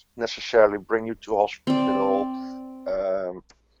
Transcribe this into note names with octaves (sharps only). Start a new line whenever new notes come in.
C4 D5